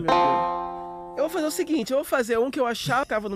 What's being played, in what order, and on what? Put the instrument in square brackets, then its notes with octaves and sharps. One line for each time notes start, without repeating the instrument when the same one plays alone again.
[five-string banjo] F3 C4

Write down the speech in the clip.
meu Deus. Eu vou fazer o seguinte, eu vou fazer um que eu achava que tava no